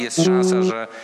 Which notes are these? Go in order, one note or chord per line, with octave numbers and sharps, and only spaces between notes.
E3
F#3